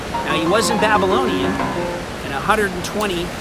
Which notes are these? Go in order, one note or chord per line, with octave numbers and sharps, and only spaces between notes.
G#2 A#5
F3 C#6
F3 C6
C#6
F3 C6
G#5
F#2 A#5
F#3 C6
F#3 C6
F#2
C2
C2
F3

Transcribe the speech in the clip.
Now, he wasn't Babylonian, and 120,